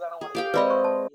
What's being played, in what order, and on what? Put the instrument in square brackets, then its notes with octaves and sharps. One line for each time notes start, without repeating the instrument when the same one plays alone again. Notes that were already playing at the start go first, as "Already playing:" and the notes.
[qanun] G#4
G4 F5 G5
[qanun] G#3 C4 D#5 [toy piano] B4 D5 B5
[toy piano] C#6
A5